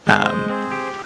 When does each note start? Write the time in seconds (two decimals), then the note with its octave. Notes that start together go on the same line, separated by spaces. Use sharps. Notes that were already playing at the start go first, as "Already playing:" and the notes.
0.07 G#3 D#5
0.15 F5
0.23 C5 D#5
0.28 G#3
0.49 C4 G#4 C5
0.72 G4